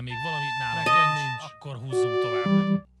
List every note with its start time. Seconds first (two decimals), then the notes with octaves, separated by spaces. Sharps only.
0.13 A5
0.86 D#5
1.93 F#4 D5
2.45 E3 G3